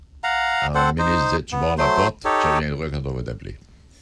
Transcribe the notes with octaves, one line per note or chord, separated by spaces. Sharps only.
F5 F#5 A#5
C4 A4 C5 F#5
D#4 C5
B3
F#3 A3 C5 C6
D#4 G4 A4 C#5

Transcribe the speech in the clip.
Alors, le ministre disait Tu barres la porte, tu reviendras quand on va t'appeler.